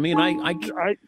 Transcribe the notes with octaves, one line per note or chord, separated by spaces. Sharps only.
D#4 C#6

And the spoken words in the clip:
mean, I, I, I